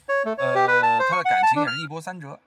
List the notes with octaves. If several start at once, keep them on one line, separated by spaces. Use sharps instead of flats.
C#5
A3
C#5
G4
B4
A5
C5
C#6
F#5
A5
D4
F6